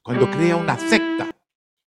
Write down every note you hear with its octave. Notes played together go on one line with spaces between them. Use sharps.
G3
E4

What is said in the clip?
cuando crea una secta